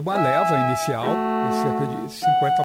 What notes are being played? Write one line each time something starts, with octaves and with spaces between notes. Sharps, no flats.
E5 G#5
A3 F#4
F#5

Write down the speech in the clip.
uma leva inicial, cerca de 50